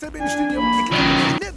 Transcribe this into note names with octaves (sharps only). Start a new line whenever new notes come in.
D4 G#5
A#3 B5
D#3 F#3 C#4 F4